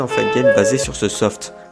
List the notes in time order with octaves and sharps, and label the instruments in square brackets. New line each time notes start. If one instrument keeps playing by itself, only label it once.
[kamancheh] A4
[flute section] C#5